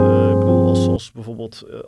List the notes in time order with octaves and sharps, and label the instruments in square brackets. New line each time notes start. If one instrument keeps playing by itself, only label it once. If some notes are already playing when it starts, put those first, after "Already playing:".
Already playing: [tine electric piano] G2 F3 C4 G#4 C5
G2 F3 C4